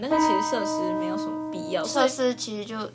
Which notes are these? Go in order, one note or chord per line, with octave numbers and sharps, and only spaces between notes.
D#4 B5